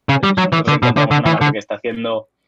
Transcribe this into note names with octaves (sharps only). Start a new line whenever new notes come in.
C#3
G3
F#3
E3
D3
B2
D3
D3
E3
D3